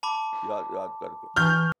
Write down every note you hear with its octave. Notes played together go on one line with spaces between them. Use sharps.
A5 B5 D6
E3 C#6 F6 G6